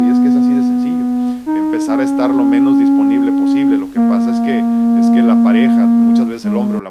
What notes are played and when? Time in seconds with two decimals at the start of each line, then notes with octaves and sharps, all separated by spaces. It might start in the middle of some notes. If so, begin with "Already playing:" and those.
Already playing: B3
1.46 D#4
1.88 C#4
3.96 A#3
6.44 G#3